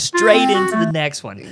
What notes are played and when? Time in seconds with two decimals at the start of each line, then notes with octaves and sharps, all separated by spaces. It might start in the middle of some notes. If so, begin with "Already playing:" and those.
0.14 F4
0.33 C4
0.54 F#4
0.72 A3